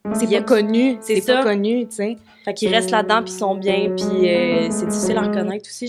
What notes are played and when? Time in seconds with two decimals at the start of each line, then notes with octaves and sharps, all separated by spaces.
0.05 G#3
0.11 A3
2.65 F#3
3.68 F#3
3.85 F#3
4.01 G#3
4.19 G#3
4.35 B3
4.52 A3
4.70 G#3
4.86 G#3
5.03 F#3
5.21 G#3